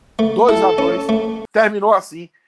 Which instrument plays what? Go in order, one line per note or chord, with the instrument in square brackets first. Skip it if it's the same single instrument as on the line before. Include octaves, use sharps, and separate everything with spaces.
[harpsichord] A3
[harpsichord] E4 [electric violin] A4
[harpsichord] C#4
A3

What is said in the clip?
2 a 2 terminou assim.